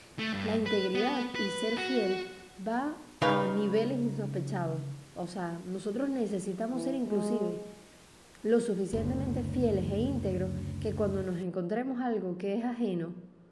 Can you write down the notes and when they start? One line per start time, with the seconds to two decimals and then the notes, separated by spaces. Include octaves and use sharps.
0.19 A3
0.33 G2
0.66 B4
0.95 B3
1.35 B4
1.77 F#4
3.22 C#3 D#4 A#4 B4 F5
6.72 E3
7.08 G#3
8.93 F#1 D2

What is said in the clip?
La integridad y ser fiel va a niveles insospechados. O sea, nosotros necesitamos ser inclusive lo suficientemente fieles e íntegros que cuando nos encontremos algo que es ajeno,